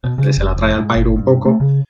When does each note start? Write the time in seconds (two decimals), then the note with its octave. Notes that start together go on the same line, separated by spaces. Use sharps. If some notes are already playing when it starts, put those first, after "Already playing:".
0.04 B2
0.18 C#3
0.36 F1
0.55 F1
0.77 G#2
0.95 G1
1.16 G2
1.45 A3
1.60 C#3